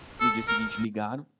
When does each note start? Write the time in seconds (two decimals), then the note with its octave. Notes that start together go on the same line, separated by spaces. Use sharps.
0.20 A4
0.48 A#4